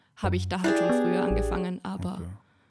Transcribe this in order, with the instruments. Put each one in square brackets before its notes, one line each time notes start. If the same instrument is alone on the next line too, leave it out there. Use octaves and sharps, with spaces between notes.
[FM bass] F#2
[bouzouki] D4 G4 G#4 [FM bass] E4
[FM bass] B3
A1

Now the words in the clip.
habe ich da halt schon früher angefangen, aber okay.